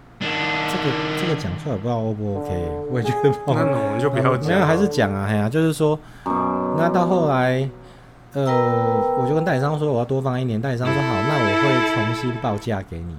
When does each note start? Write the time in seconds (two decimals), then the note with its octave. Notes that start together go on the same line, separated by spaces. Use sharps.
0.22 D#3 D4
2.34 D3
3.03 G#4
3.57 C#4
4.43 D3
6.26 F#2 B2
8.46 B3 A#4 B4 G5 A#5 E6
10.85 E4 A4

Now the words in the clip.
这个这个讲出来不知道 O 不 OK？我也觉得不好，那我们就不要讲，没有还是讲啊，哎呀、啊，就是说，那到后来。呃，我就跟代理商说我要多放一年，代理商说好，那我会重新报价给你。